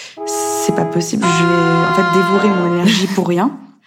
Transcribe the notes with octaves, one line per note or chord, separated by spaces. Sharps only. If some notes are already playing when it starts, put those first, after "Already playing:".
E4 G#4
F4 F#4
E2 B2 D3